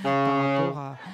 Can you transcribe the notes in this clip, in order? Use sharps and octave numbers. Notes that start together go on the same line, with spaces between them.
C#3